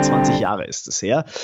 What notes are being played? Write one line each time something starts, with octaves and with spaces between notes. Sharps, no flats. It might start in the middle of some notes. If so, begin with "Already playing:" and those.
Already playing: D3 G3 C4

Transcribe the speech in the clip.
20 Jahre ist es her.